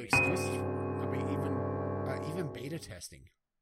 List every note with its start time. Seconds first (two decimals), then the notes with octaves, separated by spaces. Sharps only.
0.13 C2 G2 C#3 C4 F#4 D#7